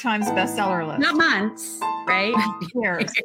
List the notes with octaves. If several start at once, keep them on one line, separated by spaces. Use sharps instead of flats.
G5
A2 E3 B3 D#4 F#5 A5
G5 B5
A5 C6
B5 D#6
A5 C6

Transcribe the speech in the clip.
Times bestseller list. Not months, right? Years.